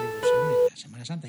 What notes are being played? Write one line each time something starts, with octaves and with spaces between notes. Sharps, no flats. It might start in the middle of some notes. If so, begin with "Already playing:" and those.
Already playing: A4
B4